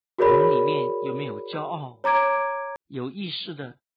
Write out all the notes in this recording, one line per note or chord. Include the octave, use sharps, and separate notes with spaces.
F#4 G#4 A#4 C#5 D5 B5
C#5 A#5 D6 G#6 D7